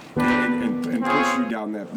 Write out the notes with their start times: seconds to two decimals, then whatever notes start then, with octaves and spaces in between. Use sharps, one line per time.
0.16 B3 D4 G4 B4
1.02 C4 F4 G#4 C#5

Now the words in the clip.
and, and, and push you down that.